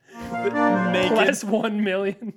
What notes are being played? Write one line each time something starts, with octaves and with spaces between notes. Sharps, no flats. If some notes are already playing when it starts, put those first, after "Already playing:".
F3 A#3
A#2 F5
A#3 D4 D5
A#2 C5
A#3 D4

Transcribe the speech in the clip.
The naked, Plus one million.